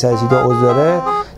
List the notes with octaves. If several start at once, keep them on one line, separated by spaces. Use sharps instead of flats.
C4
G#4 F5
G#4
C4 E5
C4
G#4